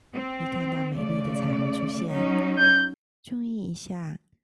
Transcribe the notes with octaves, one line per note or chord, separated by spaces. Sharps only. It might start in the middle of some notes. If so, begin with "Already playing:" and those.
C4
C#3 A3 D5
F#3 C#4 D#4
G6